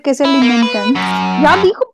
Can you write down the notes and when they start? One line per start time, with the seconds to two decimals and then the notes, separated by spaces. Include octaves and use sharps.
0.25 E4
0.42 A#3
0.63 B4
0.96 F#2
1.49 F#2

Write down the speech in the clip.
qué se alimentan? Ya dijo